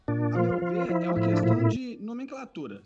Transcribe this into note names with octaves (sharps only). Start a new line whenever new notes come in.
A#2 D4
F3 F4
F3
F3 E4
A2 E4
D4
A#2 E4